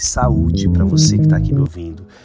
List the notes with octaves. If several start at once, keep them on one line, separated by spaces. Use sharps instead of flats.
C#2
E2
G2
F2
G3
D#3
G#2
D#3
G#1
C#3